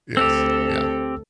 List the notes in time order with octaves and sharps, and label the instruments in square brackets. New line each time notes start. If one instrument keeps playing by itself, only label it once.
[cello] D2 A4 [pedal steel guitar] C4 G4 [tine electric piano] E6